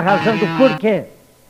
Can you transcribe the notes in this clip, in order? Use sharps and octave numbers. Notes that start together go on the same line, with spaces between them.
D#3 G#5
D#3
E3
D#3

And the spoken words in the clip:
razão do porquê,